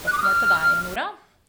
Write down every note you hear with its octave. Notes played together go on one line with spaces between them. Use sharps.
F#6
D6
D#6
F6